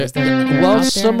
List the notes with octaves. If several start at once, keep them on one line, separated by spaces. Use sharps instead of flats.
C4
C4